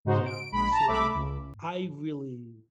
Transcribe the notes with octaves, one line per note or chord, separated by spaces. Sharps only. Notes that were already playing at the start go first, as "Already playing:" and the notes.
G#2 C#3 D#4 F#4 C5
D7
A#1 G#3 B5
A5 A#5
C2 A3 E5 B5 D6
C#2